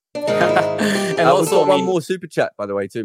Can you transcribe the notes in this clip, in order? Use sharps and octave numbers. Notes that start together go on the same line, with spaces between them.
D4
G#2 D#3 G#3 D#4
F4
E4
G4
G#4
A4